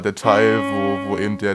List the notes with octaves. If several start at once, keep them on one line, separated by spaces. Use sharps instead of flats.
C#4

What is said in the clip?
der Teil, wo, wo eben der,